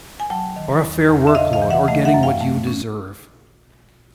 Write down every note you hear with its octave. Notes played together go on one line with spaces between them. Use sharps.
G#5
F#3 G5 A5
D#3
E2
E2
E5
C#3 D#5 F5
D#5 F5
E3
E5 F#5
A3 D#5 F5
E5 F#5
F#2
F5 G5
A3
C#4